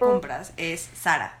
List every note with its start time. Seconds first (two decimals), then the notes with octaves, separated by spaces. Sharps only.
0.01 B3